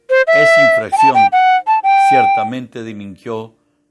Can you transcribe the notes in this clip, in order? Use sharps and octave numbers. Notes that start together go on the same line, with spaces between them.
C5
E5
G5
A5
G5
F#5
A5
G5